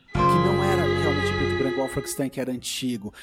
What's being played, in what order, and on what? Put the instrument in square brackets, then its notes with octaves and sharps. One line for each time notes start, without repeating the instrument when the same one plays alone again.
[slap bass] F#1 [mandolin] A#3 D4 C5 [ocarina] F4 [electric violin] G#4 B6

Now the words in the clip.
Que não era realmente preto e branco igual o Frankenstein, que era antigo.